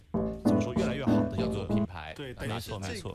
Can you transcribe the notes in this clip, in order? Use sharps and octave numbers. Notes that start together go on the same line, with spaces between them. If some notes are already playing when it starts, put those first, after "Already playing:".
A1
A2 G#3 B3 D4
A1
A2 G#3 B3 D4
A1
A2 G#3